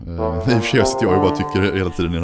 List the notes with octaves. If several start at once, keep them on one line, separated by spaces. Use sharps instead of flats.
A2
A#2
C3
D3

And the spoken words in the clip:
Uh, I och för sig sitter jag ju bara och tycker hela tiden i den